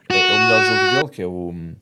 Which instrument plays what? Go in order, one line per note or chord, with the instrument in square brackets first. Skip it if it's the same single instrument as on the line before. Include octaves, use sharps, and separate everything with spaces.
[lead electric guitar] F#4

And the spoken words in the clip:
é, é o melhor jogo dele, que é o